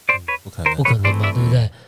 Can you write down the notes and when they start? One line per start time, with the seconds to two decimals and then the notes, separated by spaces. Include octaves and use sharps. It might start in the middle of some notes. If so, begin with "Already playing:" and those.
0.09 C5 D5
0.28 B4 C#5
0.66 A#4 C5
0.85 B4 C#5
1.04 E3 A3 C4 C5 D5
1.24 D5 E5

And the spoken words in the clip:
嗯，不可能，不可能嘛，对不对？